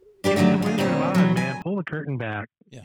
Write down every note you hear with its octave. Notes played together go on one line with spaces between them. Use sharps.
D4 G4 A#4 D5
D3 D#3 F#3 G#3 A3
F4 G#4
D2 A#2 B3 C4 C#5
E3 F#3
G#5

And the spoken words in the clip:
it's the Wizard of Oz, man. Pull the curtain back Yeah.